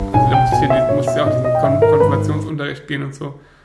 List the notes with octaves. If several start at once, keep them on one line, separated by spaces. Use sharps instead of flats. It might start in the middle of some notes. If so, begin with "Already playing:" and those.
Already playing: G2
B1 G#5
G5
B2 G#5
E5
B2 C#5
E5
B1 D#5
D#5
G5
G#1 E5
A#4
G#1 B4